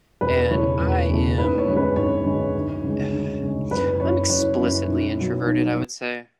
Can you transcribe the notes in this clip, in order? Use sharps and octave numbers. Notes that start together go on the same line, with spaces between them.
E1 B4
E2 C#3 E3 A3 C#5
E1
E2 C#3 E3 A3
G#1 B4
C#5
F#2 D3 G#3 C#4
B4
G#1 C#5
F#2 D3 G#3 C#4
D2
C#3 G#3
D2
C#3 G#3
F#1 B4
F#2 E3 C#5
F#1 C#5
F#2 E3
B1
B2 F#3
B1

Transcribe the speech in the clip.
and Right. I am. I'm explicitly introverted, I would say.